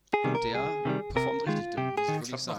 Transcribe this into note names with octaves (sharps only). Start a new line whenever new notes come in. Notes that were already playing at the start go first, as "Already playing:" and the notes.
G#4
C3 D#3 G3
A#4
C2 G#4
C3 D#3 G3
C3 A#4
D#3 G#3 F4
C3 G4
G#4
D#3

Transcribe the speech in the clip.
Und der performt richtig dünn, muss ich wirklich klappt sagen.